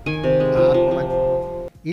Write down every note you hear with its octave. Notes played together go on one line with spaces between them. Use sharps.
D#3 G#5
C3
G#3
F3
F3
F3